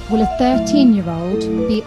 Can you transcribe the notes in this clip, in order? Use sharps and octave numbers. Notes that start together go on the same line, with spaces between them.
F#5
E5
F#3 A3 E4 E5
F#3 A3 E4 A4
B4